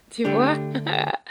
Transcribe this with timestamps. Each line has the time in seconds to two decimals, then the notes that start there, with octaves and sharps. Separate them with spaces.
0.24 D3 A3 D4 G4